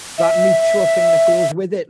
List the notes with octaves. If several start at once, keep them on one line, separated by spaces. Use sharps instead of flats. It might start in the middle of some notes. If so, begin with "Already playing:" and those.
E5